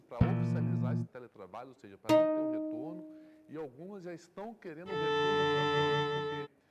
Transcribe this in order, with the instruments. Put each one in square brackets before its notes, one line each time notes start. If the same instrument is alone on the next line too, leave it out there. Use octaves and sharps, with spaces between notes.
[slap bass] A#2 E3 F3
[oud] D#4
[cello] D3 A4